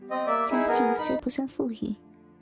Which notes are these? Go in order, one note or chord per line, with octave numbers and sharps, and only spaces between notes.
C4 D#5
A#3 D5 E5
D#4 E4 G#4 E5
B3 G#4 A#4
D#4 B5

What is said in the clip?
家境虽不算富裕，